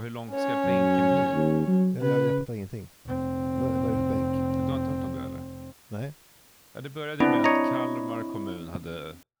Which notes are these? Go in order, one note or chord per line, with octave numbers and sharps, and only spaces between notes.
C#4 C#5
F#2
D#2
F#3
C#3 B4
F1 C4
B3 C4 D4 E4
C#5 D#5 A#5